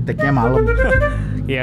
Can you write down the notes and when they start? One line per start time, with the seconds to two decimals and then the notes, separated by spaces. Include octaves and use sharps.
0.19 D#5
0.42 A#4
0.54 A4
0.66 A#4
0.77 C5
0.89 C5
1.00 D5